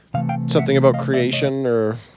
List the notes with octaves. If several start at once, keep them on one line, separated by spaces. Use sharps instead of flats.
C3 E3 A3 F5
F5 G5
E5 F#5
D#5 F5
D5 E5
C#5 D#5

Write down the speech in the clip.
something about creation, or